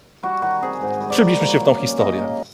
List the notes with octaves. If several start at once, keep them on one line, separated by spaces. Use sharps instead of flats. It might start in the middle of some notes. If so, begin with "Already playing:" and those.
G3 F#4
D#3 F#4
C4 G#4
G#2
G3
D5
D#3
A#3
F#3
C#4
C#3 D#5
A#3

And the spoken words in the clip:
Przybliżmy się w tą historię.